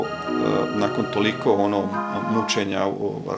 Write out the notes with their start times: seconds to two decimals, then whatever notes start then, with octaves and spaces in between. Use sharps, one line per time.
0.01 E2 G#4 D#5 F6
0.27 B3 D#4 F#4
0.78 C3 F#4
1.43 G#3
1.92 F4 B5 D#6 G6
2.34 A5 C6 C#6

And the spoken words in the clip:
uh, nakon toliko ono mučenja,